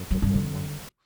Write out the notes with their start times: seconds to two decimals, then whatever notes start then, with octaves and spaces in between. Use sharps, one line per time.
0.11 F#3
0.22 G2
0.34 D3